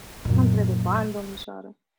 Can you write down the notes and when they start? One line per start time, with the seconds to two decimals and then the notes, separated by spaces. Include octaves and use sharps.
0.25 F#2 A#2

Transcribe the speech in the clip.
Nu-mi trebuie bani, domnișoară.